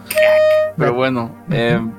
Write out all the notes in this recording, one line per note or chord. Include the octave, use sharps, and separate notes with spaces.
D#5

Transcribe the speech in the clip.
caca. Pero bueno, eh,